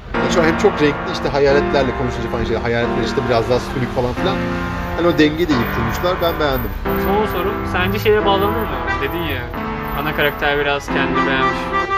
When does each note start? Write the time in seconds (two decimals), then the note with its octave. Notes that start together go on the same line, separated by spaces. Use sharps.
0.14 A1 A2 F3 A#3
1.47 A#1 A#2 G3 A#3 F4
2.82 A2 G3 A#3 F4
4.17 A#2 F3 C4
5.51 G1 G2 D3
6.85 C2 C3 E3 G3
8.20 F2 E3 A3 E4
9.53 E2 D3 A3
10.88 E2 C3 F3 C4 E4